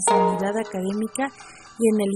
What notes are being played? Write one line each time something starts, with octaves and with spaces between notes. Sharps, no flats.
G#3 A#4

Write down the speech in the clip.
su unidad académica y en el